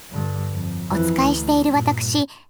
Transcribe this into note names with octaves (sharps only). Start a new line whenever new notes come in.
G2 D3
F2
F2 E3
D2
G2 A#2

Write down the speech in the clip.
お使いしている私